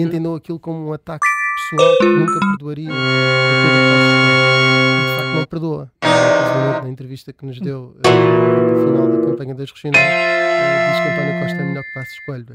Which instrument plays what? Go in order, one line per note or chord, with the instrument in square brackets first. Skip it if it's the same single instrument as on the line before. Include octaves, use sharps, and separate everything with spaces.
[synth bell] D6 A6 B6 D7
B4 C5 D6
G#3 F4
E6
G3
[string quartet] C3 C4 C#6 F6
[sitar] E2 C3 D#4
[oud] A#2 E3 F#4
[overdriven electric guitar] F3 F4 [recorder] E5 [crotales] A6 C7 [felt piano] D#7